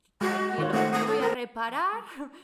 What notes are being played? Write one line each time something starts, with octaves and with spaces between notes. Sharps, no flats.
G#3 F#4
D#3 F4 C#5
A3 C4 F#5
D#6
A4
C4 A#4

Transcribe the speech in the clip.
Tranquilo, yo voy a reparar